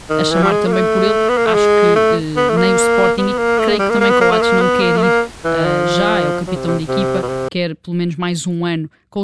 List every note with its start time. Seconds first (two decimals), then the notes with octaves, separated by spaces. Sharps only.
0.10 D#3
0.30 E3
0.43 G3
0.51 G#3
0.66 A#3
0.72 A3
1.29 B3
1.37 A#3
1.46 A3
1.54 G#3
1.96 A3
2.37 B3
2.49 A3
2.57 A#3
3.18 B3
3.38 A#3
3.59 A3
3.69 G#3
3.79 G3
3.90 A#3
4.01 A#3
4.11 B3
4.21 A#3
4.32 A3
4.42 A#3
4.61 B3
4.82 A#3
4.97 A3
5.02 A#3
5.45 E3
5.65 F3
6.47 F#3
6.57 C3
6.67 C3
6.88 C3
7.22 B2
7.29 C3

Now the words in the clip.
a chamar também por ele. Acho que uh, nem o Sporting e creio que também Coates não quer ir uh, já, é o capitão da equipa, quer pelo menos mais um ano com o